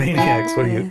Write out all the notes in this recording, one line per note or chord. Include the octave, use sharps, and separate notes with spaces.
E4 G#5